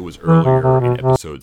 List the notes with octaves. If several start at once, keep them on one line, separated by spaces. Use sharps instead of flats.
E3
C3
C3
B2
C3